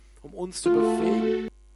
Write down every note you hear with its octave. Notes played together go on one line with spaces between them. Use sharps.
A3 F4 F#4 A4